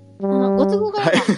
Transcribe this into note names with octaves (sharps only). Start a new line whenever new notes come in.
G3